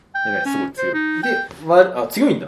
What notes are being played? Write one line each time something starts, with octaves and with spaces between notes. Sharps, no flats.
G5
C#4
C5
D#4
G5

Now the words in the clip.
偉いすごい強い、いでわあ強いんだ。